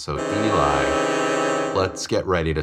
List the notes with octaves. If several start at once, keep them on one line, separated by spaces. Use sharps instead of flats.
C#3 E3 C4 D#4 G4 C#5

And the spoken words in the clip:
So, Eli, let's get ready to